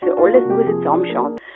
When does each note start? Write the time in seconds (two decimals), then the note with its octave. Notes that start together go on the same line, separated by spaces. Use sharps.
0.02 D4 F#4
0.18 F4
0.23 A#3
0.35 F#4
0.45 C3 G4
0.67 F3 G#4
0.88 D4
1.09 A#3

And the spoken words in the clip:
Für alles muss ich zusammenschauen.